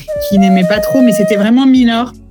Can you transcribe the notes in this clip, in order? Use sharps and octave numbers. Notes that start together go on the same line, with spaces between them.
D#5
D5
F5
D#5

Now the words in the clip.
qui n'aimait pas trop, mais c'était vraiment mineur.